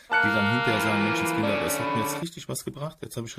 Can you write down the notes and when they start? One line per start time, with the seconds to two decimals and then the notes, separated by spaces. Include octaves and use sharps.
0.12 A#3 A5 F6 F#6 C#7
0.68 E3 F4
1.43 D3 C#4 D5
1.80 B5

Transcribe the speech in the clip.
die dann hinterher sagen, Menschenskinder, das hat mir jetzt richtig was gebracht, jetzt habe ich